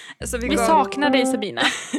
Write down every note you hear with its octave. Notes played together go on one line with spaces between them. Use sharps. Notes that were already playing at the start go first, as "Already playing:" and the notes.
B1
G3
G4
C4